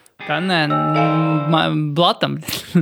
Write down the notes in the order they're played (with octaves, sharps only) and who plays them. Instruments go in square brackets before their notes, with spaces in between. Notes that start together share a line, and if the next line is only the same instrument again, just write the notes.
[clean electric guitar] G3 G#4
[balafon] C#5 [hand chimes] D#5 G5 G#5 [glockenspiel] E6
[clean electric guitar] E3 A#4 C5 [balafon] A4 F5 G#5 [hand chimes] D5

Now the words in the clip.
Tā nē, blatam.